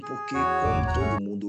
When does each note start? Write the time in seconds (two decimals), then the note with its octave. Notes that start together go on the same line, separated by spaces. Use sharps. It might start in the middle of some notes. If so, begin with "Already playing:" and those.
0.02 G#4
0.34 E2 F#4 C#5
0.64 G#1 F2 A2 D6
0.87 D#1 A1 D#2 C#5 F#5 A#5
0.99 G#2 C3 F#3 A3 C#4 C#6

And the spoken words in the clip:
porque, como todo mundo